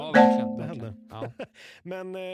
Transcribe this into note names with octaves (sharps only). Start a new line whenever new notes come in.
A3 B3 C5 D5 F#5 A5